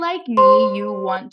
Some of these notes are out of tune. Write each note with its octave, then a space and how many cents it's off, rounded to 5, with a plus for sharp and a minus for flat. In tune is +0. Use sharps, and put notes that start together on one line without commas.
C5 +0 C6 +0